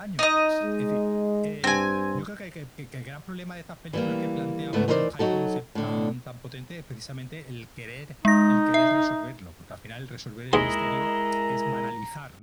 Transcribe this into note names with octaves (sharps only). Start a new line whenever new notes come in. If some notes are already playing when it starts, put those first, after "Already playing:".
D#4 D#5
G#3
G2 C4 G#5
E3 G3 A#3
D2 G#2 A3 B3 B4
E3 D#4 A#4 C5 D5
F#3 D#4 F#4 A4
A2 D3
G#3 D#4 A#6
E5
D#2 G#3 E4 G#4 A#4 D#5 A#5 C6